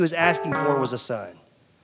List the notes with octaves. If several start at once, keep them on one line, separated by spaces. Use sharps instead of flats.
G4 A4 E5 G#5 A5
D#3 C#4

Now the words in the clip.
was asking for was a son.